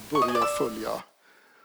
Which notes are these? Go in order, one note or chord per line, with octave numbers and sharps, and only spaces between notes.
C#6
D#5
G#5
D5
E6